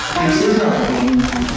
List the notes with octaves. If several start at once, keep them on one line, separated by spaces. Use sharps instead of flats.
F4
D#4
F#3
A3